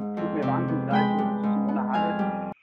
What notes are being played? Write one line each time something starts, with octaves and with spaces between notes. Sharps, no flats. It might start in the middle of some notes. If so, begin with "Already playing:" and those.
Already playing: G#2 F5
F2
C3
B3
G#3 G5 B5
G2
G#2
B3
F2 F5 G#5
G3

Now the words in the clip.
tut mir wahnsinnig leid für, für Simona Halep.